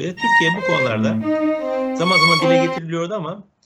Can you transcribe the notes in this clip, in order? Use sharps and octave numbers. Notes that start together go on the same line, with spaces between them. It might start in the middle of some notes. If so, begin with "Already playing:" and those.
A#5
C5
A2
D#4
C4
C#6
C4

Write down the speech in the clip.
Yani Türkiye bu konularda zaman zaman dile getiriliyordu ama